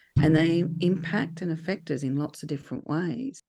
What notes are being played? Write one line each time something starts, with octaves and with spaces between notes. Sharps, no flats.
C#3 E3 F#3 D4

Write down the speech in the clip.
and they impact and affect us in lots of different ways.